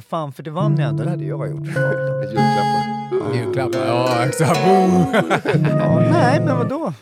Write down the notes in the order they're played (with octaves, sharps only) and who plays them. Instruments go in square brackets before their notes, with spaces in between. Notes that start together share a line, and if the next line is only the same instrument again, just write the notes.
[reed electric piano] D3 E4
C#3 C5 F#6
[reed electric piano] C#3 A3 [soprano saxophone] G#4
[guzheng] C3
A#4 B4
F#3 A3 B3 E4
[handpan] D3 D#3 F3 D#4
G#3 B3 D#5
A#2 E3 F3 B3 D#5
D4
C4 D5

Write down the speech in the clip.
fan för det vann jag ändå. Det hade jag gjort. Julklappar. Julklappar. Ja, exakt. Boo! Ja, nej men vadå?